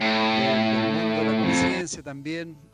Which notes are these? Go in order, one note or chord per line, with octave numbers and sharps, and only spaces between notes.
A2
F2